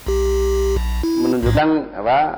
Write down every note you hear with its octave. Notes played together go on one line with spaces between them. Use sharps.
B1 G4
A#1
E4
B1 A2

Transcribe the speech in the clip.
Menunjukkan apa,